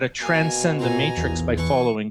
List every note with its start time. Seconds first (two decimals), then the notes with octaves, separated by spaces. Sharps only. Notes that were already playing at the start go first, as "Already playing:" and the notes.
0.20 B2 A#3 G#5
0.79 A#2 C4 F4 G#5 A#5
1.17 A#1 E2
1.57 E3 B4 A5 C#6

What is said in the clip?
to transcend the matrix by following